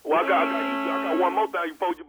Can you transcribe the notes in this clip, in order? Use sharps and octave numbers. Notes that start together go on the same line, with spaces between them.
A3 C#4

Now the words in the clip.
Well, I got I got you, I got one more thing before you.